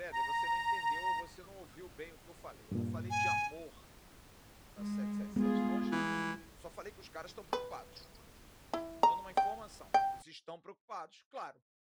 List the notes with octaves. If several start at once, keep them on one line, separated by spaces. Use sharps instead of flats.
A#5
G2 A#2
G#5
G#3
G3 G#3 B3 F4 G#4
E3
B4
E4
A#5
G5
G5